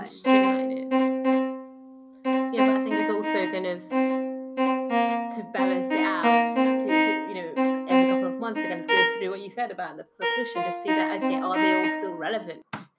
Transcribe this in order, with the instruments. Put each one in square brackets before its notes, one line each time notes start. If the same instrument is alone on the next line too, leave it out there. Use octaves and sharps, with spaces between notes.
[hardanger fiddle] C4
C4
C4
C4
C4
D#4
D#4
C4
C4
A#3
C4
D#4
A#3
C4
D#4
C4
C4
D#4
A#4
A#4
F4
D#4
C4
D#4